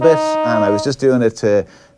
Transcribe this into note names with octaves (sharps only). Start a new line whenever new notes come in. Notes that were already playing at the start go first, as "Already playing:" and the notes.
D#4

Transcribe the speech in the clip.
bit, and I was just doing it to